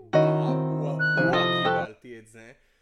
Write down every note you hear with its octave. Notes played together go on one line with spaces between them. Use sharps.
D#3 C#4 E4 F#4 D#5
C4
F#6
C3 F3 E4 G#5
F4 A4 D#5
F2 G4 A4 C#6 F#6